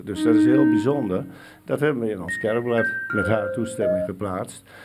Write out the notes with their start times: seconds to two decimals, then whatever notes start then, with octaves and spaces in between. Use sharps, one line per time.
0.15 D#4
2.28 A#6
2.78 G6
3.10 F6
3.24 C5
3.82 D#5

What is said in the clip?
Dus dat is heel bijzonder. Dat hebben we in ons kerkblad met haar toestemming geplaatst.